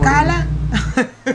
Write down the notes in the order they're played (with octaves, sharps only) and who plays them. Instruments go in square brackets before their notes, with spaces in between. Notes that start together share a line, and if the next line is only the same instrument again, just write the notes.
[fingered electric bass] A#1 D3 D#3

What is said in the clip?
Cala.